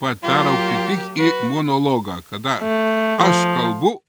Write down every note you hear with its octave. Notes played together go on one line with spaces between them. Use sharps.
F#3 A#3 F4 G4
F#4 B4
A3
F3